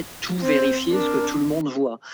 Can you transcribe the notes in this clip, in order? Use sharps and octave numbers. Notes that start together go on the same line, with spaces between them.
C4 C5
D4 A#4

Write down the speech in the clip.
tout vérifier ce que tout le monde voit.